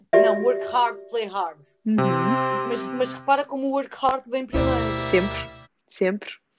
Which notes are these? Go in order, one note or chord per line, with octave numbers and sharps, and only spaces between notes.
F#4 G4 D5 E5
C3 C4
D2 B2 G3 A#3 E4 C5 D5 E5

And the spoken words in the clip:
não, work hard, play hard. Uhum. Mas, mas repara como o work hard vem primeiro. Sempre, sempre.